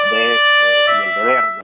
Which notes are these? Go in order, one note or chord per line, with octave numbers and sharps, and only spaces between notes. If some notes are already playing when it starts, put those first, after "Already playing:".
Already playing: D5
E5